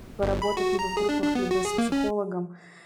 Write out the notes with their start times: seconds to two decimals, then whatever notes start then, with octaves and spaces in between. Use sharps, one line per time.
0.22 G1
0.42 B5
0.57 F#4
0.79 A#5
0.97 G#4
1.09 D4
1.23 D4
1.35 B3
1.51 F#4
1.65 G#4
1.78 A#3
1.92 C#4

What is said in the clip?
поработать либо в группах, либо с психологом.